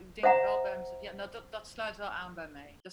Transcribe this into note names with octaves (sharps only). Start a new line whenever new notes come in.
C5 E5 F#5 A#5